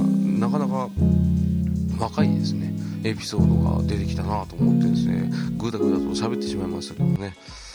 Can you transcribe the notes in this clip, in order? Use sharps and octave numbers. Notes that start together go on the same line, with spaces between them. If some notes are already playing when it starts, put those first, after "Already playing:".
Already playing: E3 G3 C4
E2 C#3 F3 G#3
G#2 E3 G#3 C#4
E2 C3 E3 G#3
C#3 F3 A#3
G#3 C#4 F4 G#4
C#3 F3